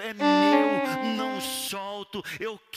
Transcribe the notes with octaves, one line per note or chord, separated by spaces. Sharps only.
D4
C#4
C4
C4